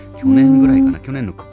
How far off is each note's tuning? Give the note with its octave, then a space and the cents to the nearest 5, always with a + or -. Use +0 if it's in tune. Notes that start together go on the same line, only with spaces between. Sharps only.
C4 +40